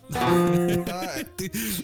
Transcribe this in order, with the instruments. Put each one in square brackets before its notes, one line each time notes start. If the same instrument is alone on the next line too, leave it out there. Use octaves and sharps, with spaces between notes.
[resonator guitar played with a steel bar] B3
B2
F3